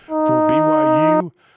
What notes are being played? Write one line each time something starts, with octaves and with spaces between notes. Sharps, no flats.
D#4